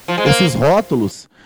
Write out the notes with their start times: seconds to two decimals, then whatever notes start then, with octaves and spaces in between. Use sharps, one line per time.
0.08 F3
0.18 G#3
0.26 A#3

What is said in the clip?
esses rótulos,